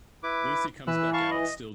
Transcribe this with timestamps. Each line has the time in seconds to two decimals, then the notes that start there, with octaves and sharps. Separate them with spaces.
0.23 E4 B4 D6
0.87 E3 B4 E6 F#6
1.13 F5 A5 C#6
1.31 D#5